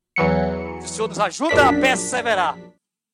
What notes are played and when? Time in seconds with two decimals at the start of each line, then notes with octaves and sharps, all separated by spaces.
0.16 E2 E3 F#3 C#7
1.49 A#1 F#2 D4 B6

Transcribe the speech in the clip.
Se o Senhor nos ajuda a perseverar